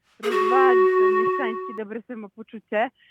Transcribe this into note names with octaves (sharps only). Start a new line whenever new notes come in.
G#4
F#4